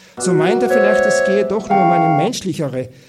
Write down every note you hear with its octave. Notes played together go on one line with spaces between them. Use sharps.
B2 D5 F#5
C5 C#5 E5
D#3 E3 C#4 G#4 F5 G5